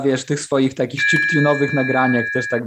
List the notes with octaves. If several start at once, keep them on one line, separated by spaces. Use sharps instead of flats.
G#6 A6 D7